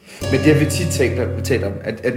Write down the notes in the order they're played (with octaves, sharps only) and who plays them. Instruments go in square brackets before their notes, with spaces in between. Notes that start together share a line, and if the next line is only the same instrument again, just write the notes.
[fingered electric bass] F#2 C3 [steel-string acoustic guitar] C#5 D5